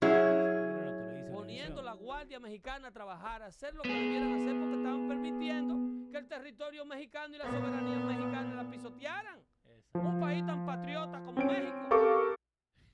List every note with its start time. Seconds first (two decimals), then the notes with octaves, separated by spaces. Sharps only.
0.02 F#3 C#4 E4 G#4
3.85 B3 G#4
7.43 A#2 B3
9.95 F3
11.37 C4 C#4 D7
11.91 G4 A4 A#4 F5 C#6 D6